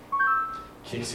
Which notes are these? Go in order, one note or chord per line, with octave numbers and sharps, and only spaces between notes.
C#6
G6
E6